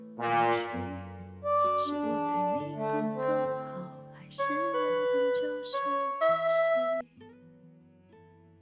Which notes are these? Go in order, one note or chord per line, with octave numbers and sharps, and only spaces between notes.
A#2
D5
D4
A3
C4
C#5
B4
C#5
E5